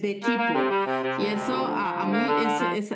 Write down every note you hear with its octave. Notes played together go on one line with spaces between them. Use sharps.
A#3
A#3
C3
G3
C3
C3
D2
C3
D2
F3
F3
D2
A#3
D3
D3
F3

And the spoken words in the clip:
de equipo. Y eso a, a mí, es, esa,